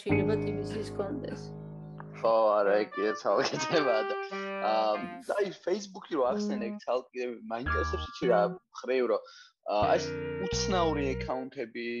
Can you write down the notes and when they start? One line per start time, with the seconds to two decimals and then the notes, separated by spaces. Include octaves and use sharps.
0.09 G#1 D4 G#4 C#7 D#7
2.65 F#3
2.92 D5
3.27 E3
3.56 D#4
3.71 G4
4.31 G3
4.93 F3
6.27 G#3
7.66 D#2 D6 F6 G#6
8.23 F3 F#4
9.82 F2 D3 A#4
10.52 B1